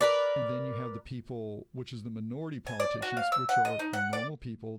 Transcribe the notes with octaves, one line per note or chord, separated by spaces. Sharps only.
A#4 B4 D5
G#5
D5
F#4
F5
E6
F#5
D#5
D#4
F#5
D5